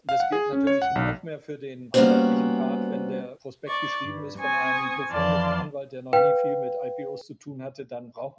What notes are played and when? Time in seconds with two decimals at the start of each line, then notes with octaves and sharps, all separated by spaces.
0.09 F5
0.20 F#5
0.32 G#4
0.53 C#4
0.67 C#5
0.82 F#5
0.96 B1
1.94 G3 A#3 B3 C#4 F#4 C5
3.65 D5 C#6
4.04 G2
4.39 C4 G#5 C#6 D#6
5.12 F2 E3 D5 F5 A5 C6
6.13 B4 F5 G5